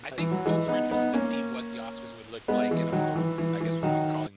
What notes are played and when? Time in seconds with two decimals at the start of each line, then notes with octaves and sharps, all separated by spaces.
0.18 E3
0.31 F#3
0.46 E3 G#3
0.68 B3 D#4
0.91 B3 D#4
1.13 A#3 C#4
2.48 G#3 B3
2.71 E3 G#3
2.92 D#3 F#3
3.15 E3
3.38 E3
3.61 E3
3.83 D#3 F#3